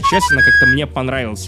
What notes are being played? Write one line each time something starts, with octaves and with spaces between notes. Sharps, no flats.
C#6
A#5
B5
G6
G#6